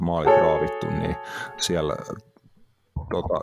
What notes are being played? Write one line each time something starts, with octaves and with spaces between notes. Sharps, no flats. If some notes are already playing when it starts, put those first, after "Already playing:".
F#4 G#4 A4 C#5